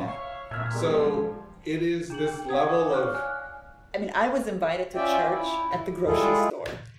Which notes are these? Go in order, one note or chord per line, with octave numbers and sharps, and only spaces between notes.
C#5 E5 F5 C#6
A#2 E5 F6 G#6
B2 G3 G#3 A#4
G#2 F3
D4 G#4 F#7
G5
F5 F#5 D#6 G#6
C#6 D6
C#5 D5 F5 F6 F#6
G#5 F6 F#6
C#4 F4 D5 E5 G5
E4
G3 G#3 E4 F4 G#4 A4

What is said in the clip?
Yeah. Yeah. So it is this level of I mean, I was invited to church at the grocery store.